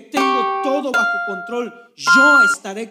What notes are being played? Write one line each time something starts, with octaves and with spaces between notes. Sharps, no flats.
G4 C#6
F5
C6 F6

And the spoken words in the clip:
tengo todo bajo control, yo estaré